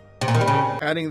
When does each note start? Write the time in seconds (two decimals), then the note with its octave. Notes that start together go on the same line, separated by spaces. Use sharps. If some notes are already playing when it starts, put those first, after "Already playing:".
0.21 C3
0.28 A#2
0.34 D#3
0.41 G3
0.48 C#3